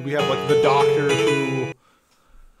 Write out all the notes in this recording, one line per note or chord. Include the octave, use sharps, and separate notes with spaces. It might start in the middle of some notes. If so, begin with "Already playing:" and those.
Already playing: E3
F#2 G#4
A4
C#3
A4
E3 B4
A4
B4